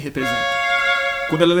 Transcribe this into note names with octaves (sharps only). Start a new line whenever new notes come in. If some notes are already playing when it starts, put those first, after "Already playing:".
C#5 F5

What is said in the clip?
representa. Quando ela